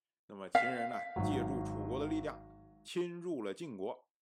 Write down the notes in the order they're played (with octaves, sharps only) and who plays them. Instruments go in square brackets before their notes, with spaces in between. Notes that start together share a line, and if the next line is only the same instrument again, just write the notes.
[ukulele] F5 [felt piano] B6
[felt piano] G#1 F#3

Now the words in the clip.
那么秦人呢，借助楚国的力量侵入了晋国。